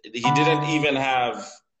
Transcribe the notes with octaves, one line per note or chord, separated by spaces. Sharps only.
D3 F#5 B5 D6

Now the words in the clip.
He didn't even have